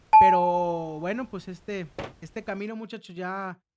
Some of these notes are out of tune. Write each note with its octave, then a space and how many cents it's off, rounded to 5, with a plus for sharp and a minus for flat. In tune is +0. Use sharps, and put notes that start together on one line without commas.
A5 -25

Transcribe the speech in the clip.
Pero bueno, pues este, este camino, muchachos, ya,